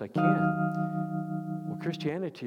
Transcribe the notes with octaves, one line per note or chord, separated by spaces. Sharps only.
D#3 F#3 D#4 F5 D#6 F6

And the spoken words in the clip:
I can. Well, Christianity